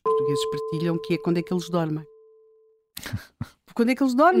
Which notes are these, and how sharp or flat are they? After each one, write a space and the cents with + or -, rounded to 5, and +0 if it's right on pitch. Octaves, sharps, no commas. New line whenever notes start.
A4 +0 C6 -25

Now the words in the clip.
portugueses partilham, que é quando é que eles dormem. quando é que eles dormem?